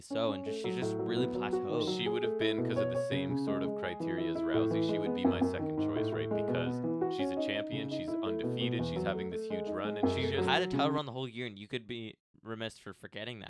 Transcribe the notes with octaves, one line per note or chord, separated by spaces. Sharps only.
C#4
C#4
A3
F#3
A2
F#3
B3
F#3
F#4
D#3
F#3
G#4
A3
E4
B2
C#5
C#5
C#3
C#3
G#3
G#3
G#4
E3
E4
E4
A2
E3
G#3
B3
F#2
F#2
D#3
G#2
A2
A2
G#3
B2
B3
E3
F#4
C#4
D#4
D#4
C#3
D#4
E4
A3
B2
B2
E2
F#3
A3
A3
G#3
D#4
G#3
F#2
A3
F#3
F#3
C#3